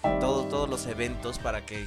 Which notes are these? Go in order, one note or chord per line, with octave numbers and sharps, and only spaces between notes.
D#3 G3 C4 D5 E5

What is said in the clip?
todo, todos los eventos para que